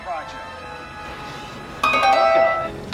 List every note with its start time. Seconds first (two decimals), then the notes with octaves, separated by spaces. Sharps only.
1.83 D#6
1.93 C#5
2.03 G5
2.13 E5